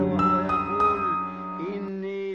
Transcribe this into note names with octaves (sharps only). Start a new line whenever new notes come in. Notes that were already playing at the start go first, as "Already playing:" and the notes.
Already playing: F#2 D3 G3
E6
D#6
D#6